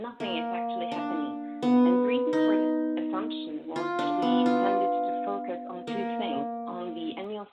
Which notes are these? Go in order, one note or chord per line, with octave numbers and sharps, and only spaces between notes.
A#3
D4
B3
D#4
F4
D4
B3
F4
A#3